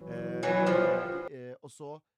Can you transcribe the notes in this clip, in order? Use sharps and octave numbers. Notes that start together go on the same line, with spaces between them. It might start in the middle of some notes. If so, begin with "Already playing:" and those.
Already playing: E3 F#3
E3 F#3
F3 G3